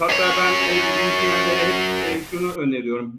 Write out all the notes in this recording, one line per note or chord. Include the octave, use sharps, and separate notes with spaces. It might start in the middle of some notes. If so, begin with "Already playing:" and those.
F#2 C#5